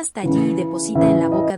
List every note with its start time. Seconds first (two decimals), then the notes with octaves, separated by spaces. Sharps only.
0.23 C#3 E3
0.95 C#3 E3 E5
1.32 D#5